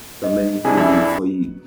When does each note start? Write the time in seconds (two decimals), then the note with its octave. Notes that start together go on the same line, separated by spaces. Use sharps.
0.24 D#5
0.65 C3 D4 E4 G#4 G#5
0.77 F2 E5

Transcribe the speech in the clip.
também que foi